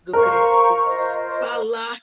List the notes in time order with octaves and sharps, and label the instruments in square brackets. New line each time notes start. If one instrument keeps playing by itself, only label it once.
[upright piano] A#4 [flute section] C5 F5 A#5 C#6
[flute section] F4 C5 D#5